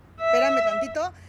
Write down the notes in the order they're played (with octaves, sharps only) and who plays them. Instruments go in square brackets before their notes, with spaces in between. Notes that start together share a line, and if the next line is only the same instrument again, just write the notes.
[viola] E5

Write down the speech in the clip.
espérame tantito,